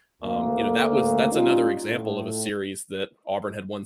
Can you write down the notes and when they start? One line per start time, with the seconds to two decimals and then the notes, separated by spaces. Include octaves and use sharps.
0.23 D2 A#3
1.32 G3 C#4 D#4 F4
1.86 A2